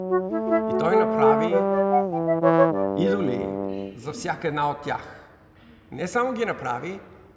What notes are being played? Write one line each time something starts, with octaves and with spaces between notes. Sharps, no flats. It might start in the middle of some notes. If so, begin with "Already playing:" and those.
Already playing: F#3
F#4
A3 E4
F#4
E4
F#4
A3 A4
A4
G3 B4
D5
F#5
E3 G5
E5
E3 C#5
C#5
G2 D5
B4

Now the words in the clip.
И той направи идоли за всяка една от тях. Не само ги направи,